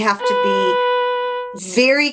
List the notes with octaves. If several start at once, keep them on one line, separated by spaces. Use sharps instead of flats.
B4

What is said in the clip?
have to be very